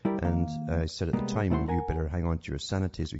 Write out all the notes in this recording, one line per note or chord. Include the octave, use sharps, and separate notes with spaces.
G3 E4 G4 A#4 D5
D#3 A#3 F5
C3 G3 G#3 A#3 B3
C2 A3 E4 C5 F#5 C6
A#4 F#5 G#5